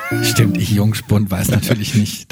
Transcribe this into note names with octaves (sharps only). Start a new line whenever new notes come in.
A#2 D4 F4
F3 D4
A#2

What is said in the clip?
Stimmt, ich Jungspund weiß natürlich nicht.